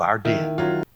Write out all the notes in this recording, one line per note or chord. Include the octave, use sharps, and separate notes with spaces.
D#3 E4
F#3 F4